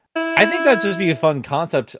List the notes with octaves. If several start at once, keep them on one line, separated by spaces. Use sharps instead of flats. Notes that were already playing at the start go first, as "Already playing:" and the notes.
E4